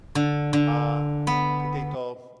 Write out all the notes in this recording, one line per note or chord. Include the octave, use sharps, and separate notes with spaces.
D3
D3
B3